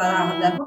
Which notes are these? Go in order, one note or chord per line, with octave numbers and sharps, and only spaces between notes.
F#3 E4
F3
E3
F3